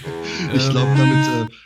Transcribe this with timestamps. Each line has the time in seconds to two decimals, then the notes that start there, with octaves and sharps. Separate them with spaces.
0.01 E2
0.74 G#2
0.94 D#4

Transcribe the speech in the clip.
Ich glaube, ähm, damit äh,